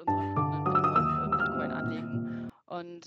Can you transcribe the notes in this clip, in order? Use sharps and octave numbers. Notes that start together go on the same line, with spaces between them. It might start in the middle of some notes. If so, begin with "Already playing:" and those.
G2 A5
D3 D6
F#3 D#6
E6
D#6
D#2 E6
G3
E6
F6
C4
A#2
A#2